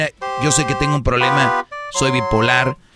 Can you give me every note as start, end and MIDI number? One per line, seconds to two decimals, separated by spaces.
0.22 0.96 67
0.22 0.96 72
0.22 0.96 84
1.20 1.60 59
1.20 1.60 65
1.20 1.60 67
1.20 1.60 71
1.72 1.90 74
1.95 2.70 54
1.95 2.70 84